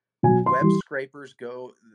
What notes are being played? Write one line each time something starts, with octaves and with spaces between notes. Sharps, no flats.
B2 F#3 G#5
C6
E3 G3